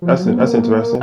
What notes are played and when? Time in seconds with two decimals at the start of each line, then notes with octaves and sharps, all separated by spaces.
0.02 F3
0.13 F#3
0.26 A#3
0.33 B3
0.42 A#3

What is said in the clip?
That's that's interesting.